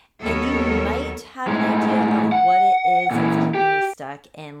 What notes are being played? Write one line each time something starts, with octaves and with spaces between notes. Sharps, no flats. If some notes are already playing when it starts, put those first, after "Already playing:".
D#2 F#3 B3 A4 A#4 C#5
A2 G#3
F#5
A#2 E3
G4